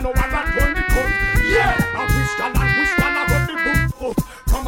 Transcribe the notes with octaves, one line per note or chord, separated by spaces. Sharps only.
C4
E4
F#4
G4
B4
A#4
G#4
G4
F4
E4